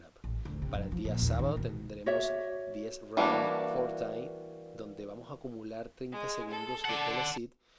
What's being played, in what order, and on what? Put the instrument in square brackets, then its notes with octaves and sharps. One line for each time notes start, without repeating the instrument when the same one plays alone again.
[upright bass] A1
D2
C3
F#2
F3
A#2
D#2
D#3
B2
[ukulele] F#4 C#5 D5 E5
[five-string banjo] E3 G3 A#3 D4 F#4
[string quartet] G#3
A4
[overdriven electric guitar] D5 F#5